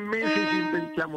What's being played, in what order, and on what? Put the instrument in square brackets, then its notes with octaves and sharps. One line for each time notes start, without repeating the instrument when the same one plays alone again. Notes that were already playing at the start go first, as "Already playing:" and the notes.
[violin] D#4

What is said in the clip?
mese ci inventiamo